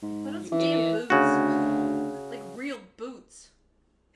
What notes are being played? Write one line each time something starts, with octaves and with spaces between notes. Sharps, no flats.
G#2
E3
D2 C#3 F#4